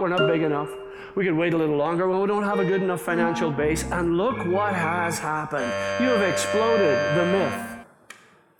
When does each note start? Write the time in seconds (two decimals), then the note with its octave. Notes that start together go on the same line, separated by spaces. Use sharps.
0.18 G4 D#5 F6 F7
2.51 A#4
3.10 A#3
3.58 C2
4.30 G#2 A4 A#4 G#5 C#6 D6
5.57 G2 D5 G6
7.39 A#3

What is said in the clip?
We're not big enough. We could wait a little longer. Well, we don't have a good enough financial base. And look what has happened. You have exploded the myth.